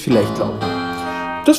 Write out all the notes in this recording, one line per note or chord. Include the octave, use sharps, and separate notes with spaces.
A1 G#2 B4
F2 C4 G#4 G5
D#4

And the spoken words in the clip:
vielleicht lauten. Das